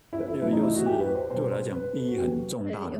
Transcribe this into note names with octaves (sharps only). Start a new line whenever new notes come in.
E4
E4
A2 E3 A3 C4 E4
D#4
E4
F#4
G4
B4
C5
B2 G3 B3 C5
C5
B4
A4
F#4
C3 F#3 B3 G4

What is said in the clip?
又、嗯、又是对我来讲意义很重大的。